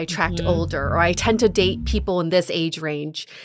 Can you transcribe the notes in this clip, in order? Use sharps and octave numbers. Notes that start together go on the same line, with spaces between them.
F#1
F2 C#3 G#3
F#1
F2 C#3 G#3
F#1
F#2 D#3 A#3
F#1
F#2 D#3 A#3
C2